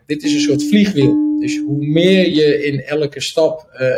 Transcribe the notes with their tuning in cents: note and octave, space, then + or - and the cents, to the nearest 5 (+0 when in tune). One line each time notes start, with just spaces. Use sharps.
D4 +10
D4 +40